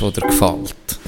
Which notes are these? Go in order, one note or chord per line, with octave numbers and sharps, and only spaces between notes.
D4 F#4 B4 G5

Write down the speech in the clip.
der dir gefällt,